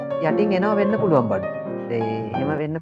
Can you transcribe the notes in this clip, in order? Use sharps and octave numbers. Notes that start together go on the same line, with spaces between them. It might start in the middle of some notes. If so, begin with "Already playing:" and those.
Already playing: C#3 A#3 C#4 D5
C#5
A#2 F3 A3 C4 C#5
D5
C#5
C5
C#5
C3 D#3 G#3 C4
D5
D#5
D#5
A#2 G3 C4
G#5
E3 G3 C4 G5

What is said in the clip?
යටින් එනවා වෙන්න පුළුවන් බඩු. එහෙම වෙන්න